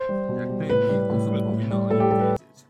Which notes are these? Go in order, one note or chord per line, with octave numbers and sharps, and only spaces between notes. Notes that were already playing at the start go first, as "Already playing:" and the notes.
Already playing: C5
G3
B2
G3
A2 B4
G3
A2
G3
A2
G3
A2 A4
G4
G3 A4
B4